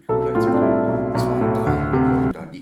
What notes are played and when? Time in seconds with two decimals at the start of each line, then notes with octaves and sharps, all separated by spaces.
0.09 B1 A4
0.35 A2 F4
0.47 C4
0.54 D4
0.62 G3 E4
0.88 B1
1.15 B1
1.41 A2
1.66 D2
1.93 C3